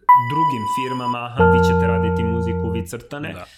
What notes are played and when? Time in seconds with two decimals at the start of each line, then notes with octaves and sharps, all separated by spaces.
0.09 B5
1.38 F2 F3 A#4 A5 F6